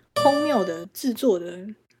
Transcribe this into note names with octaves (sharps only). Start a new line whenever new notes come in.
D5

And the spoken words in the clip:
荒谬的制作的